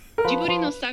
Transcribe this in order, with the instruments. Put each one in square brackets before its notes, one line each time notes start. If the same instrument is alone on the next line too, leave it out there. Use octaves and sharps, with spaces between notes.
[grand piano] A#4
[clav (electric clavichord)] F3 [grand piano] B4
[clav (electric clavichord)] F3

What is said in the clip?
ジブリの